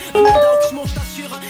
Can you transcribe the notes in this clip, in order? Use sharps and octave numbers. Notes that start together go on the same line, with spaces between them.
G#4
G#5
D5